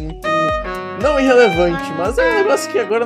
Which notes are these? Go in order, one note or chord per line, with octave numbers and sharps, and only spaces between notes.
D#5
F#3
D#5
G5
C#4
E4
D#4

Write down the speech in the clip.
muito. Não irrelevante, mas é um negócio que agora